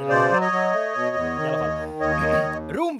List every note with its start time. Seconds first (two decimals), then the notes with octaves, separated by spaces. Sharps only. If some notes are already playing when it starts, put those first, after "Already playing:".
Already playing: C#3
0.09 B2 C5 D5
0.31 F#3
0.41 C#5 D#5
0.52 F#3
0.73 A3
0.95 B2
1.16 E2
1.36 D#3
1.58 D#2
1.79 D#3
2.00 D#2 C#5 D#5
2.21 D#3
2.43 D#2